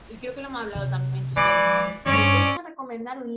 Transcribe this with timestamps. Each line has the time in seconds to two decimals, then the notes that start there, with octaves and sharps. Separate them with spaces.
0.75 C3
1.36 E3 G#3 D5
2.06 G2 C4 C#4 C#5 D5